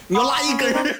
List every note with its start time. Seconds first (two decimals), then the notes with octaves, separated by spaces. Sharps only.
0.15 F#5 B5 D#6
0.47 C#4
0.61 C5
0.73 C4 D4 D#4